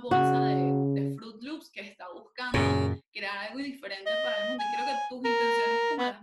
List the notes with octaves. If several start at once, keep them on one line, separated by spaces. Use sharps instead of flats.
C#3 F#4
F#2 A#2 C#3
D#5
G#5
A#4
B3